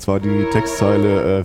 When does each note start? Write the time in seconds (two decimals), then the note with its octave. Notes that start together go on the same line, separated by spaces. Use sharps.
0.23 E4 A#4 C#5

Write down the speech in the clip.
zwar die Textzeile äh,